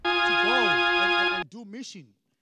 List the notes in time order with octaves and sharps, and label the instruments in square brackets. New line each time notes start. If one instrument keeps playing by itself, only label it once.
[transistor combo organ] F4 G#5 D#6